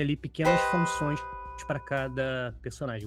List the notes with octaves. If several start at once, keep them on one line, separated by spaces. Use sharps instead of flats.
G4 B4 C5 D#5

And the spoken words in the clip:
ali pequenas funções para cada personagem.